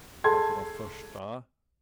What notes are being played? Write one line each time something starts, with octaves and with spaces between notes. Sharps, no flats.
G#4 A4 A5 C6 G#6